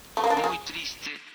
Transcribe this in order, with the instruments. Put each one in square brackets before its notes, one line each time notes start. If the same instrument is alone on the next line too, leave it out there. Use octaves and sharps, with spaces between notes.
[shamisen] A3
A#3
D4
A#3
G#4